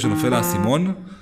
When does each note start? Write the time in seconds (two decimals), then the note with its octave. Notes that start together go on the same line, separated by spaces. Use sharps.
0.04 D#3
0.32 F3